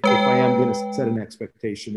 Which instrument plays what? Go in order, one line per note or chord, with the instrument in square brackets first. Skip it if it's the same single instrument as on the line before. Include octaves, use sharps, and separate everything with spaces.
[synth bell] G#3 B4 G5